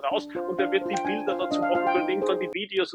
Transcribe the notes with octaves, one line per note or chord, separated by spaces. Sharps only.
D4
F4 C5
D4 F5
F4 C5
G5
D4 G#5
F4 C5 F5
F5
D4 D#5
F5
F4 C5 F5
G5
D#4
G#4 C5